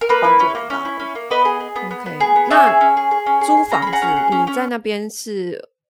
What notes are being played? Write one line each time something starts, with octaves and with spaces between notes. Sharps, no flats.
A#4
A#3 B4
E4
C#4
A#3
C#4
E4
C#4
A#3
B3 B4 D#5
G#4
G#4
B3
B3
B3
G#4
B3
C#4 E5 G#5
G#4
C#4
G#4
G#4
C#4
G#4
G#4
C#4 A#5
G#4 B5
F#5 A#5
C#4
G#4
C#4
C#4